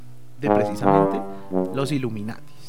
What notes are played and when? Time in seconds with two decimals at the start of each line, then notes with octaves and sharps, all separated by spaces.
0.46 G#2
0.82 G2
1.52 F#2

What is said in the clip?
de precisamente los Illuminati.